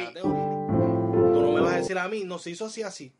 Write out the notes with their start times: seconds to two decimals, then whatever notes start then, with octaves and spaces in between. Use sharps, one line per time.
0.24 D3 G3 D4 G4
0.69 A2 F3 C4
1.13 C3 G3 C4 F4 A4
1.35 A#4 D5
1.58 D3 G3 C4 G4 A#4